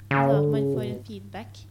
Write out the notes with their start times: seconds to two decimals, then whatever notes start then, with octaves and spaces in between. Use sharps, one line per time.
0.11 C#3
0.32 D3
0.53 C#3
0.74 B2